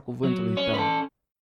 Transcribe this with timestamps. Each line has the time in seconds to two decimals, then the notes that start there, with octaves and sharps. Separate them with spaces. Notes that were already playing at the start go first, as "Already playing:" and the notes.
0.23 F#3
0.57 C#4 C#5
0.74 B4
0.78 A4